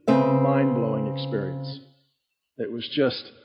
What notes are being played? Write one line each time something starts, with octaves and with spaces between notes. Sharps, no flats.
C#3 C4 B4 E5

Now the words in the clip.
mind blowing experience. It was just